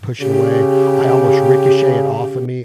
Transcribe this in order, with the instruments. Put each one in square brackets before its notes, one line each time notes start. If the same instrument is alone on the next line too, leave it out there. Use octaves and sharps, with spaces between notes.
[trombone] C#3 [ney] G4